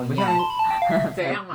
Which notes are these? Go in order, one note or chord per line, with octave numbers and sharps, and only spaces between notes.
B5
A5
C6
B5
A5
G5
F5
E5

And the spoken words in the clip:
我们现在 怎样嘛？